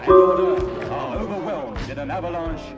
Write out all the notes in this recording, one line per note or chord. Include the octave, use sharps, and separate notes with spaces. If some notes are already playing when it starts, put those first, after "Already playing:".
F4 F#4 C#5 D6 D#6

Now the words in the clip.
and order are overwhelmed in an avalanche